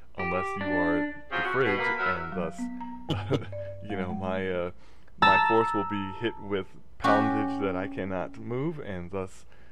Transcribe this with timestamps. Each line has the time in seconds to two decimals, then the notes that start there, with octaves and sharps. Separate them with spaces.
0.19 G4
0.61 D4
1.31 F#3 C4 C#4 F4 G4 G#4
1.44 F#4
1.64 B2
1.79 A#3 B4
1.97 F#3 F#4 A#4 B4 E5
2.32 F#3
2.59 B3
2.81 A#5
3.09 G2
3.52 D5
3.90 G3
4.10 G#3
5.22 A5 A#5 E6 A6
7.04 C#4 F#4 G4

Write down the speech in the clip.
unless you are the fridge, and thus, you know, my uh, my force will be hit with poundage that I cannot move, and thus